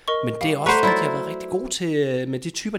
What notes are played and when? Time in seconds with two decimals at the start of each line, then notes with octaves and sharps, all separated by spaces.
0.08 A#4 D#5 C#6
0.41 G3 F5
0.66 A3 B4 C5 F#5 A#5 C#6
0.83 F#3 D#4 E4 D5 A6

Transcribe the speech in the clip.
Men det er også fordi, de har været rigtig gode til øh, med de typer,